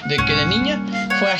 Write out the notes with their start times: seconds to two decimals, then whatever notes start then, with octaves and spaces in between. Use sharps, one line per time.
0.03 F#5
0.18 C2 G#2 C#4
0.61 G3 A#3
0.93 F5
1.10 C#5 F#5